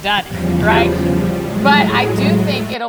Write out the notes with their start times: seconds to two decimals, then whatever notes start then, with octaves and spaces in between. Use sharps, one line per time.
0.24 E2 C#3 F3 G3
0.53 G3
1.11 G3
1.41 A2 F#3 G#3
2.28 A3